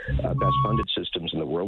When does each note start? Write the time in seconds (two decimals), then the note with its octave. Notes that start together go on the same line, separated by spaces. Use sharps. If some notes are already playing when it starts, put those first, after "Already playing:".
0.08 C2 C#3
0.38 C#6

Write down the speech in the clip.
uh, best funded systems in the world.